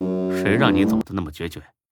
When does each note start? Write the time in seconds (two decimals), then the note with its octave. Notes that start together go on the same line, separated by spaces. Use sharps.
0.01 F#2
0.57 A2
0.63 G2
0.82 A2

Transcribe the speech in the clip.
谁让你走的那么决绝？